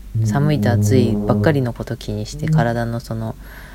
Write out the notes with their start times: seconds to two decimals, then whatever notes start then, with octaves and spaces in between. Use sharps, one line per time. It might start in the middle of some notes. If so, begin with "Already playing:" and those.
0.14 A2
0.26 G#2
0.38 G2
0.50 G#2
2.32 D3
2.42 D#3